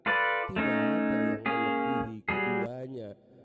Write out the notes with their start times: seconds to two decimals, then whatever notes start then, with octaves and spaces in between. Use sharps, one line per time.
0.06 F4 A4 B4 D5
0.56 A3 C#4 D#4
1.46 A#3 C#4 G#4
2.29 F#3 G3 G#4